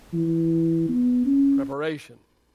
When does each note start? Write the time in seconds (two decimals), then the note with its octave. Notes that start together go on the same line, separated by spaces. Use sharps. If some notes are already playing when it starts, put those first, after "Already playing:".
0.14 E3
0.89 B3
1.26 C#4